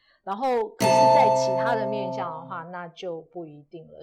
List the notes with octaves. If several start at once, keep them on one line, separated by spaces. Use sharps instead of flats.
C3 D5 A5